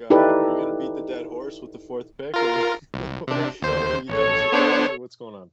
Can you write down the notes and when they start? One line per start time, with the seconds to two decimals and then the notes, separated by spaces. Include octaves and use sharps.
0.10 D#4 E4 G4 A4 B4 D5
2.34 F4 A#4
2.94 C2
3.27 C3 D4
3.62 D#2 C5
4.10 A1 A4 C#5
4.52 B3 D4 C5